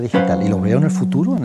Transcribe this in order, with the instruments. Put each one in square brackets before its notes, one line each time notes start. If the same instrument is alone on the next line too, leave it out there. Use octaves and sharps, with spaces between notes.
[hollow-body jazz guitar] F#3 C#4 B4 C5 F5 F#5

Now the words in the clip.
digital. Y lo veo en el futuro, en